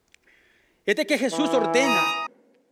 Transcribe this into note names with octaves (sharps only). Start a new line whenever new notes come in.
E3
A#5 D#6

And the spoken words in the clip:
es de que Jesús ordena